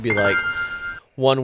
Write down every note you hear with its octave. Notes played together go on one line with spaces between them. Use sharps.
C7
G6
F6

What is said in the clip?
be like one